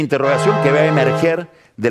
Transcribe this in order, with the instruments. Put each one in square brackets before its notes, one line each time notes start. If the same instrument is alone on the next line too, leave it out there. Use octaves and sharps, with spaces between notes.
[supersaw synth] D#3 G#4 C5 E5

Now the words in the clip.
interrogación que va a emerger de